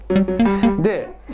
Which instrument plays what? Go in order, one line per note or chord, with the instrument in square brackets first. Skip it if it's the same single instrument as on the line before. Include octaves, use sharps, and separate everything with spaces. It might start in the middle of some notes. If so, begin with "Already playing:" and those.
[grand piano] F#3
[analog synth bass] G3
[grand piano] F#3
[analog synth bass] A#3
[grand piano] G3
[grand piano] G3 [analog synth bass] A#3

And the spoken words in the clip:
で